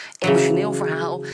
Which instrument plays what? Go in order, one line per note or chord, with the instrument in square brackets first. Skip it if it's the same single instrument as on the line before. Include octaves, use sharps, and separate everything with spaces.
[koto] C#3 E3 F#3